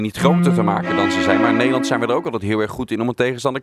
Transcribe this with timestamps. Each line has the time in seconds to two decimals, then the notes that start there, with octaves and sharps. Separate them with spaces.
0.15 F3
0.82 C#4 E4